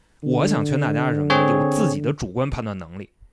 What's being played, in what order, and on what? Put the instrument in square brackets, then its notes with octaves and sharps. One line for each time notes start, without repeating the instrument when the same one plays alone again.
[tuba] D3
[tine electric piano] C4 G#4 C#5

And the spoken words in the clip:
我想劝大家是什么呢？有自己的主观判断能力，